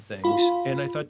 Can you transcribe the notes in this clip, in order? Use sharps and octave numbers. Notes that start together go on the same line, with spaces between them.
F4 B5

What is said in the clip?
things. And I thought